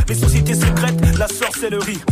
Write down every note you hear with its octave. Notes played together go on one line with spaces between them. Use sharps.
A#2
C3
D3
E3